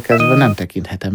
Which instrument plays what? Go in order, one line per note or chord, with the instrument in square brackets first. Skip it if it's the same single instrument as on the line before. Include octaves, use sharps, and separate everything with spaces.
[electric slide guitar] E5
D#3 D#5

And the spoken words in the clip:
kezdve nem tekinthetem